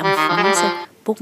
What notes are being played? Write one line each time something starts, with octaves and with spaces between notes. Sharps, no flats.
G3
D#3
F3
G#3
G3
F3